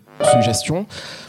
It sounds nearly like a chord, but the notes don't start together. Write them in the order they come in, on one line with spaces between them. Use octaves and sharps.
D5 D#5 F#5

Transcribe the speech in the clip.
suggestion,